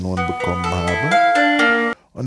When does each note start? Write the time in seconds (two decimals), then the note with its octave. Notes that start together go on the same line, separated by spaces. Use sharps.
0.17 B3
0.40 B3
0.64 A4
0.87 E4
1.11 F5
1.35 D4
1.59 A#3